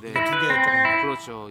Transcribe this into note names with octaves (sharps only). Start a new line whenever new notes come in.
E4
B4
C4
C4
E4